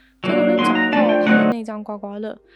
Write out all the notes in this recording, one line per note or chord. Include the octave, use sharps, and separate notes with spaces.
F#3 A#3 D4
F#3 A#3 D#4 C6
A#5
F3 A3 D4 A5
G5
D3 F#3 A3 C4 D#4 F#5